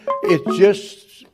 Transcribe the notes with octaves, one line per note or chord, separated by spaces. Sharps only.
C#5 C6
G#4 C#6
A3 F#4 D#6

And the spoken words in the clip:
It's just